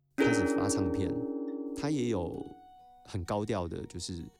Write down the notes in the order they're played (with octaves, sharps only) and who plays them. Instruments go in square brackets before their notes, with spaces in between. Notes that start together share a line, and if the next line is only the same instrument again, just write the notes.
[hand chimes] C#4 D4 E4 G#4 A#4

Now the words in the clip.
开始发唱片。他也有很高调的，就是